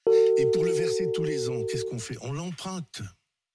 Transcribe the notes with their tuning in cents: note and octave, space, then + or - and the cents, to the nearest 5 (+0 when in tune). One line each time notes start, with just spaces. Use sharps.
F#4 +35 A4 +40